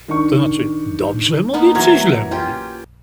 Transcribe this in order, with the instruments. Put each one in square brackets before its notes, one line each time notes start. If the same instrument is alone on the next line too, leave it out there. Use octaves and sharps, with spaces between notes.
[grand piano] D#3 D4 C#6
[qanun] A#3 B3 D#4
[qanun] E3 F#3 C#5 [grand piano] E5 A#5 G#6
[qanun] C#4 F4 G4 [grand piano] G5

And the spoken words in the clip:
to znaczy dobrze mówi, czy źle mówi?